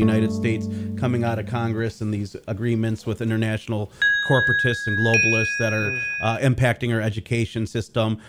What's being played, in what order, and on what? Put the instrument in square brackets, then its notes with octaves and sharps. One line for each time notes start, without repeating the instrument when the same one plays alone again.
[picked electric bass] G2 A3
[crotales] G#6
D#7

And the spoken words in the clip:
United States coming out of Congress and these agreements with international corporatists and globalists that are mm. uh, impacting our education system.